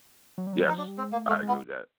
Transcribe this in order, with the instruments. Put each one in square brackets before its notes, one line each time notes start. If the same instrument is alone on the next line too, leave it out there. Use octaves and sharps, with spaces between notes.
[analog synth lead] F#3
G3
F#3
G3
[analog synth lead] F3 [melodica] D#4
[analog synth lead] F#3 [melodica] D4
[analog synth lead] G3
[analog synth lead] G#3 [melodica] C4
[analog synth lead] A3 [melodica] A#3
[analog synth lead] G#3 [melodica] A3
[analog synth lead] G#3
[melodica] B3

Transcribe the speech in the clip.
Yes, I agree with that.